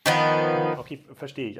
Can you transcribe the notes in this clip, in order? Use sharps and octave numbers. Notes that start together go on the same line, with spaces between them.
D#3 F3 B3